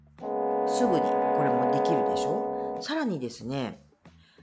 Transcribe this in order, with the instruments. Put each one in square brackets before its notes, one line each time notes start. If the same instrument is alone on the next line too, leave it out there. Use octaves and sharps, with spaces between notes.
[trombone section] C#3 G#3 A#3 B3